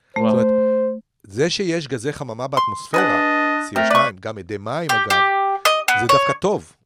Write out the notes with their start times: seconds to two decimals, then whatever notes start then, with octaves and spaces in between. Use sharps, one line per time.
0.16 A3 C5
2.57 C6
2.94 D4 G#4 B4 D#5 F#5
3.76 A3 C4 A#4
3.90 B4 D5 C#6
4.89 G4
5.10 G4
5.65 D#5
5.88 B3
6.09 C#5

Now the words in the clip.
וואו. זאת אומרת, זה שיש גזי חממה באטמוספירה, CO2, גם אדי מים אגב, זה דווקא טוב